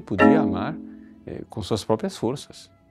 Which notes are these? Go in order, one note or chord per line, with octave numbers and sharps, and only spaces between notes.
A3 C4 D#4 G#4 C#5 D#5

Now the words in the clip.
podia amar é, com suas próprias forças.